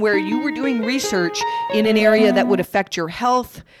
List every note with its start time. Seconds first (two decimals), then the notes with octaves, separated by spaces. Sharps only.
0.13 D#4
0.32 D#4
0.63 A#4
0.83 C5
1.04 G#4
1.41 A#5
1.70 C#5
1.85 A3
2.02 E5
2.18 B3